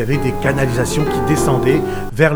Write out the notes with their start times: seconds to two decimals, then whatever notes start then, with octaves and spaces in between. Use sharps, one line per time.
0.13 F#2 D3 F#3 G#4
0.44 C#2 C#3 E3
0.76 D#2 C#3 F3
0.91 A4
0.99 G#4
1.06 D#2 D3 F#3 B3 G4
1.37 D2 C3 E3 G3 A#3 F4
1.68 G2 D3 G3 F#4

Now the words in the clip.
avait des canalisations qui descendaient vers